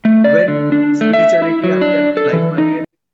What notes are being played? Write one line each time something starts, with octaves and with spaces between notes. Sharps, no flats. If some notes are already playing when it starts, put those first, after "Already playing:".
A3
D5
D3
D4
A3
E5
E4
F#3
D4
A4
E3
D#4